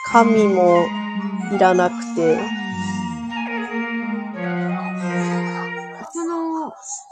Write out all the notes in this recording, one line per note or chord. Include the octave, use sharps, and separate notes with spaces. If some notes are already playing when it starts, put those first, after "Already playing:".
Already playing: C6
G#3
C6
G#3 A#5
A#3 F#5
F5
G#5
F#5
G#5
A#5
A#3
A#5
G#5
A#4
G#4
A#3 A#4
G#3
F3 C#5
F#5
F#5
F#3 D#5
F3 C5
A#4
G#4
A#4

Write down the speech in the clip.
紙もうんいらなくて。うんその、明